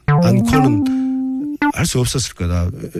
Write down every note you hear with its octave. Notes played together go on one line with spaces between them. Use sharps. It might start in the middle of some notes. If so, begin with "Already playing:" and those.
D3
F3
G3
A#3
C4
D4
C4
D4
D4